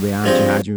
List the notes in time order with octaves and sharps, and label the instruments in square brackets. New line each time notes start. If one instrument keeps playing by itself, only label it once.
[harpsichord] G2 F3 G#3 C4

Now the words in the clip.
به همچین حجمی